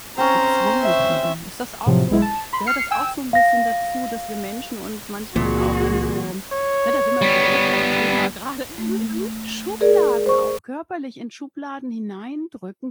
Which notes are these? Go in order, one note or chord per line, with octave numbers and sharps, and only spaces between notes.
C4 C#4 C5 A#5
E5
A2 C3 F3 F#3
B1 G#3 E4
A5
B5 C6
F6 C7 C#7
G5 G#5 E6
F5 A#6
C#2 A#2 E3 A#3 C4 F#4 G#4
C#5
G3 B3
A3
G#4 A#4 D5
C5 C#6